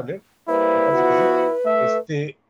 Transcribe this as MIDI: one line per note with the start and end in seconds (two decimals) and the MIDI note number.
0.49 0.88 55
0.49 0.88 58
0.49 1.55 64
0.49 1.99 71
0.49 0.88 72
0.93 1.48 53
0.93 1.48 59
0.93 1.48 66
1.66 1.98 57
1.66 1.98 76